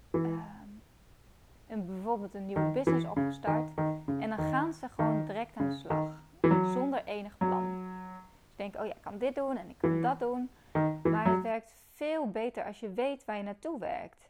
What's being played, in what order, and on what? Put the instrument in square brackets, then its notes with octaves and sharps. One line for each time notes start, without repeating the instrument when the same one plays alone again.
[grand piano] E3
D#3
E3
C#3
D#3
D#3
C#3
D#3
D#3
C#3
D#3
E3
F#3
F#3
E3
D#3
E3
F#3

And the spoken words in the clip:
uh, een, bijvoorbeeld een nieuw business opgestart. En dan gaan ze gewoon direct aan de slag. Zonder enig plan. Ze denken, oh ja, ik kan dit doen en ik kan dat doen. Maar het werkt veel beter als je weet waar je naartoe werkt.